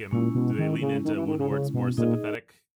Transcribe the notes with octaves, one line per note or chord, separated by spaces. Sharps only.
A#2 G#3 C#4 E4
B2
D#3
C#3
D#3
E3
D#3
C#3
C#3
B2
A#2 D#4 G#4 D#5